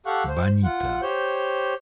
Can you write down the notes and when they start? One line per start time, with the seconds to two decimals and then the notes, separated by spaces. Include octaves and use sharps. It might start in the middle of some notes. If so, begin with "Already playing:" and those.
0.06 G4 A4 F5 F#5 C#6 F#6
0.28 C5
0.64 F4 F#5
1.02 G4 C5 C#5 G6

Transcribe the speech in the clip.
Banita